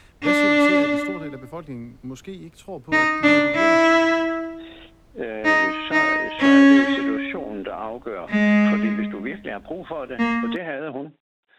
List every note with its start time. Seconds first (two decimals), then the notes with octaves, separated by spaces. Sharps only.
0.23 D4
2.92 D#4
3.23 D4
3.55 E4
5.44 D#4
5.92 D#4
6.39 C#4
8.29 G#3
10.19 A#3